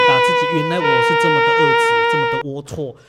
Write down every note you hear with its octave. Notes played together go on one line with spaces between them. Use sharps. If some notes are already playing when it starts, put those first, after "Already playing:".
Already playing: B4
A#4